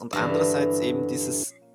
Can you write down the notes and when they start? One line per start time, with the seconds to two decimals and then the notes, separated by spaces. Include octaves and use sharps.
0.13 G2 D3 E3